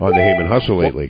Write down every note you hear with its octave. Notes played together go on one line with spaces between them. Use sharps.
A4
G5
E5